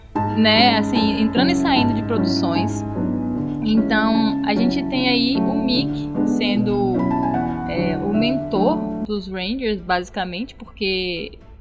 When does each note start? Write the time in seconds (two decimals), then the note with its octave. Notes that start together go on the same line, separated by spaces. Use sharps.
0.15 G#2 A5
0.55 G#3 C#4 B5
0.95 F#2 A5
1.35 C#3 F#3 C#4 E4
1.76 G#2 A5
2.15 F#3 C#4 E4
2.55 G#2 G#5
2.95 F#3 B3 D4
3.35 D3
3.75 G#3 C#4 E4
4.14 C#3 A5
4.55 F#3 C#4 E4
4.95 C#3
5.35 F#3 A3
5.75 D3
6.15 G#3 B3 D4
6.55 B2
6.94 F#3 C#4 E4 B5
7.11 A5
7.23 G#5
7.34 E2 F#5
7.74 D3 F#3
8.14 D3 E5
8.54 F#3 A3 D4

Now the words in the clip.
né, assim, entrando e saindo de produções. Então, a gente tem aí o Mick sendo é, o mentor dos Rangers, basicamente, porque